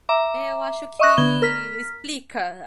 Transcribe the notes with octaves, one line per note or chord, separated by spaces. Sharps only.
E5 A#5 D6
D#5 E5 C#6 D#6 F#6 A#6
D3 B3 G#6 G7
A#4 F6 B6